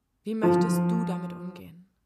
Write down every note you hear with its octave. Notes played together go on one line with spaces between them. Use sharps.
F3